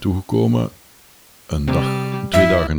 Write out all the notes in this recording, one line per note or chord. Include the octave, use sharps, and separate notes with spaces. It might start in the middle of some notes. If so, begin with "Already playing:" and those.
C3 G3
F2 E4 E5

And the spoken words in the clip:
toegekomen een dag, twee dagen